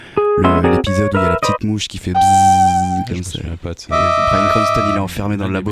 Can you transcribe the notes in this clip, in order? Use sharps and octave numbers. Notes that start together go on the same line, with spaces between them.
G#4
G#3 B3 C#4 E5 C6
C4 F#4 G#4 A#4 D5
C#5
A#4 B4 E5
B4 C5 D5 D#5
G5
D#5 E5 D6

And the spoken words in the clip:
euh, l'épisode où il y a la petite mouche qui fait bzzz Ah, comme me ça. pas de ça. Et Brian Ah, Cranston, c'est il est enfermé dans le labo.